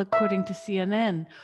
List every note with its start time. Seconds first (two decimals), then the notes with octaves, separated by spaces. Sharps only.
0.13 E5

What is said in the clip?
according to CNN